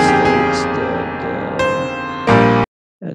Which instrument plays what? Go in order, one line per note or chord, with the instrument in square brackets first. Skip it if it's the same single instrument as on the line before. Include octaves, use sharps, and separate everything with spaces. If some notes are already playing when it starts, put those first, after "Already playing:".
Already playing: [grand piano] G1 F2 D#3 A#3 G#4 G5
G4
G#4
C5
A#1 A#2 G3 A#3